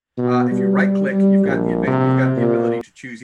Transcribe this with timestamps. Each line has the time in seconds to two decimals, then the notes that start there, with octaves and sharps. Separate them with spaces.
0.18 B2
0.51 G3
1.07 G3
1.45 A#1
1.87 C3
2.37 A#2